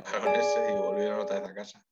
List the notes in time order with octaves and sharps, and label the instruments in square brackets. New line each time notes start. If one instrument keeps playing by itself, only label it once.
[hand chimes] G#4 D5 G#5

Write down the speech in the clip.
Ese y volvieron otra vez a casa.